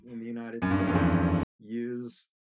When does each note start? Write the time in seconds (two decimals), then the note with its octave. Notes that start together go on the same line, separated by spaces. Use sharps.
0.62 F#2
0.71 G2
0.79 F#2
0.87 F2
0.95 E2